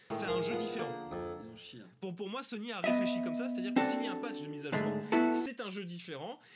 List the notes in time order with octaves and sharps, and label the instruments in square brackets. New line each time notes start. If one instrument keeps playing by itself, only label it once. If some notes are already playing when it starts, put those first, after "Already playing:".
[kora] A2 D#3 G#3
[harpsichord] G#4 A#4
[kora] F3 B3 F#5
D3 A#3
[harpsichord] F2
[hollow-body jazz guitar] B3 D#5 E5
C4 D4 F#4 A4
G#2 D3 G#3 A3
B3 E4 F#4 A4